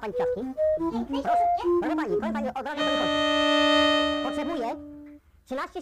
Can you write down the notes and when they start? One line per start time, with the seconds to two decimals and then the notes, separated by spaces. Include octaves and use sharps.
0.13 B4
0.41 C4
0.57 D#5
0.78 E4
0.92 A#3
1.08 C#4
1.25 F5
1.63 F4
1.83 D#4
2.09 G#4
2.21 A3
2.73 D4 D#5